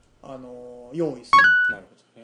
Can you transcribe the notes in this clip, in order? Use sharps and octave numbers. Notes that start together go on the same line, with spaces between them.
C#6
G#6
F#6